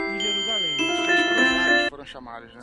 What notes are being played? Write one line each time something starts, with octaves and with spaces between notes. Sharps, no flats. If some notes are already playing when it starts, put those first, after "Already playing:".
Already playing: E4 G4 C7
G7
G7
E4 E7
F4
E4
F4 A6
E4
F4
C4 E4 A6
D4 F4 A6